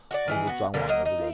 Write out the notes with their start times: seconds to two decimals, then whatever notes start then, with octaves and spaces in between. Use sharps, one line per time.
0.11 F#4 G4 D5
0.28 D#3 E3 G#4
0.47 B3 F#4
0.74 B2 D3 G3 A#3
0.89 F#3 A#3 D#5
1.05 D#4